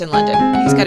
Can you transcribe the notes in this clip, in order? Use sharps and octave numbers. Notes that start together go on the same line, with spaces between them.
G#3 G#5
G#5
C4
F#5
C#3